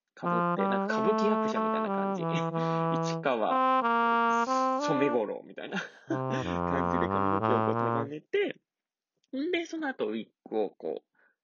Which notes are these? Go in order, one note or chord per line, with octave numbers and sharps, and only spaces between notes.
F3
G3
A3
A3
G3
E3
E3
C4
A#3
C4
D4
C3
F2
G2
A2
A#2